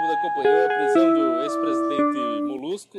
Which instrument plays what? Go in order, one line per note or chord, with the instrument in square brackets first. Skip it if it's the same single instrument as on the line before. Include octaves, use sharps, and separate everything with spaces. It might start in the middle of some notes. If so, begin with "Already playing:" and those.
Already playing: [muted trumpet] G#5
[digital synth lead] G#4 [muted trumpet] F#5
[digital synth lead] G#4
[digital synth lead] E4 [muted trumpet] E5
[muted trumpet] D5
[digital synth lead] D4